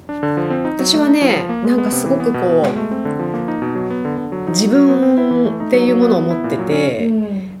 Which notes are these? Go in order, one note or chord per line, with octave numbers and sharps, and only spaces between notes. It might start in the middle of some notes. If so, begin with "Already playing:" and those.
D4
D3
F3
C4
D#4
F#3
A3
D#4
F3
F3
A#3
G#3
B3
C3
E3
B3
B2
B2
G#3
A3
C4
D3
F3
A#3
D#4
B2
F#3
B3
D3
D3
F#3
D#4
F#3
F#3
B3
C4
E4
E3
A3
D#4
F#3
F#3
B3
B3
E4
A#2
F#3
C#4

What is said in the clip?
私はねなんかすごくこう自分っていうものを持ってて、うん。